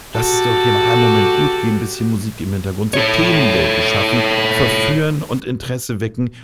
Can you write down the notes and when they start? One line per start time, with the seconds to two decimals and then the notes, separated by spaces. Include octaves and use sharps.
0.15 F#4 G4 A4
2.94 A4 C#5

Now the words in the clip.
Lass es doch hier mal einen Moment gut gehen, ein bisschen Musik im Hintergrund, so Themenwelten schaffen, verführen und Interesse wecken.